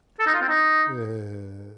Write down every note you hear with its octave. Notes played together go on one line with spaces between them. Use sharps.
A4
D#4
F4
C4
D#4